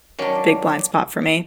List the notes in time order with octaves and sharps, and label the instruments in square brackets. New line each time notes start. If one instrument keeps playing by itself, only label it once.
[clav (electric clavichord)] D#3 F#3 C#4 [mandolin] A#3 D4